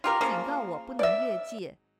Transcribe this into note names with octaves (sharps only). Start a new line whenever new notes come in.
F4 G4 A#4
C#3 F3 A#3
D5 E5